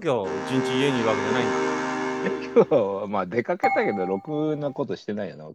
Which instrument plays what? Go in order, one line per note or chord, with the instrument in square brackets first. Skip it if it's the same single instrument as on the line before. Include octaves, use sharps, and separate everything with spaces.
[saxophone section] D#2 C3 D#3
[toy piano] G5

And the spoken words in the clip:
今日。一日家にいるわけじゃないんだから。今日はまあ出かけたけど、ろくなことしてないよな。